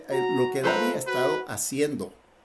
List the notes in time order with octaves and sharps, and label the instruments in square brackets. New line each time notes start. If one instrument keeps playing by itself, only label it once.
[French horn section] F#4 [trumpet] A#5
[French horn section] G#3 A3 F4 [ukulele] A4 C5 A#5 [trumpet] B4
[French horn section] F#4 [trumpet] B4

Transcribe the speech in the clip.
eh, lo que él había estado haciendo.